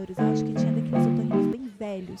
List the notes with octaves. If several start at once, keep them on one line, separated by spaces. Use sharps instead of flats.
D3 A3 D#4 A4
D#3 G3 A#3
D3 G3 A#3 F4
G3 A#3 D#4 G4